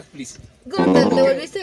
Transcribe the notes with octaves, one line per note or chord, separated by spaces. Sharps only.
F2
F#2
E2
G#2
F2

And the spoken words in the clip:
explícito. O sea, Gunter, te quiero- volviste